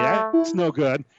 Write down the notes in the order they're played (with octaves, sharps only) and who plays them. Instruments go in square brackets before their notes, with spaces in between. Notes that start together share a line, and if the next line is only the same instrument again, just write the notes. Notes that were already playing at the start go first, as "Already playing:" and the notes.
Already playing: [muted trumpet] A3
[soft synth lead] E4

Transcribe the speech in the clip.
That's no good.